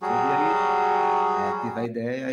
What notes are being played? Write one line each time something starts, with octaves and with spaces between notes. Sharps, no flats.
F#3 G3 F#4 G#4